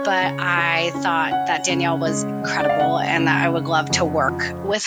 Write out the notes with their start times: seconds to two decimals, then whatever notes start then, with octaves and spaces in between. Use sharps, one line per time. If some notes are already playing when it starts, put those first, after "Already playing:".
Already playing: C#4 C#5
0.21 C#3
0.57 C#4
0.94 C#4
1.31 C#4 F#5
1.69 C#3
2.05 G#3
2.42 G#3
2.59 D5
2.69 F5
2.80 C#3 F#5
3.16 C#3
3.53 C#3
3.90 F2
4.28 F3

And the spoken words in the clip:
But I thought that Danielle was incredible and that I would love to work with